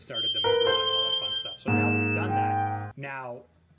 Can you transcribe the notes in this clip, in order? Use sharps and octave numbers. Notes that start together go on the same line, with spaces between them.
G7
A#4 B4
A4 C5
G#2 A#3 E7
G5